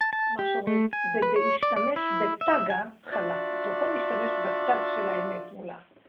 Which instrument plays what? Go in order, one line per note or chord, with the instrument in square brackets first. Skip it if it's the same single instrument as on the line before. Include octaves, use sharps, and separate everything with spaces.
[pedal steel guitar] A5
A5
G4
A3
G#5
B4
C#5
D5
D5
E4
E5
G#5
[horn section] D4 F4 F#4 D5 E5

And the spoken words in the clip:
מה שאומרים, זה להשתמש בתגה חלף. את רוצה להשתמש בתג של האמת מולה.